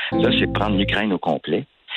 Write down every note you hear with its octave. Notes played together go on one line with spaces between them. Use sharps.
A#1 A2 E3 C4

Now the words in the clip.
Là, c'est prendre l'Ukraine au complet.